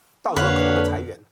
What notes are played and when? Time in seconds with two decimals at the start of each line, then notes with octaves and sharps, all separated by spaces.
0.36 F2 D3 A#3 D4 B4 C#5 F5 F#5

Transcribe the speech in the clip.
到时候可能会裁员